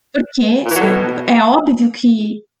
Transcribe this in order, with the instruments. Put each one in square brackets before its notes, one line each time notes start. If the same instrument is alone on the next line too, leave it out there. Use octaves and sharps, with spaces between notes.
[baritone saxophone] A#2
E3
F#3
A2
B2